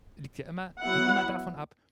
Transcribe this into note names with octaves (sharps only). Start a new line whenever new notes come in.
F#3 B3 E4 F#5